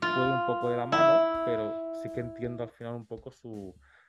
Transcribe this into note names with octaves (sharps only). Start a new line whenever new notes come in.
F4
E4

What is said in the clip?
puede un poco de la mano, pero sí que entiendo al final un poco su,